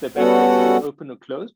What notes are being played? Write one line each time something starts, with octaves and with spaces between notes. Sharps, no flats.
G3 B3 C#4 F#4 A4 F#5